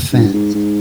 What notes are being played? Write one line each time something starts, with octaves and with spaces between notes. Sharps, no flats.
G2
G#2
G#2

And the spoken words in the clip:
fans